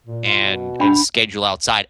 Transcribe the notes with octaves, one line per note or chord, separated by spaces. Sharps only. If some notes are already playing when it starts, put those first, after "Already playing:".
A#2
F4
B2
D4 F#5 B5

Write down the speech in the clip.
and and schedule outside.